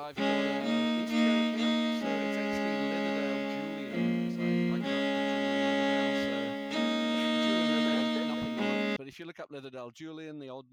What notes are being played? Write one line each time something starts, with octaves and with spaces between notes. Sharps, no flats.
G#3 C#4
A#3 D#4
A#3 D#4
A#3 D#4
G#3 C#4
F3 A#3
F3 A#3
G#3 C#4
A#3 D#4
G#3 C#4